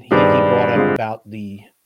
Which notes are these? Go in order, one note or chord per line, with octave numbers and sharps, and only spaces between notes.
G2 D#3 B3 D4 G#4 C5
D3 G#3 C4 F4 G#4